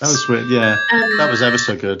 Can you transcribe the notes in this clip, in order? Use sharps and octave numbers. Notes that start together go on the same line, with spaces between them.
D6 G6
D6 G6 G#6
G#6
A6
C#6 E6 G6 A#6
G6
G#6
A#6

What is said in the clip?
That was weird. Yeah, um, that was ever so good.